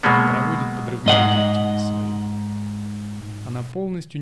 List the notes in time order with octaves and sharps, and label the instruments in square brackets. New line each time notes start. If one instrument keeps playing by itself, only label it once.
[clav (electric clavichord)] B2 F#3 G#3 A#3 B3
[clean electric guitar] G#2 D#5 F#5